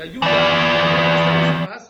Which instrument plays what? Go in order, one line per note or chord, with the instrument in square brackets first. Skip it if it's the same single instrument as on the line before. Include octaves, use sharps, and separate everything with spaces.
[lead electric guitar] E3 D5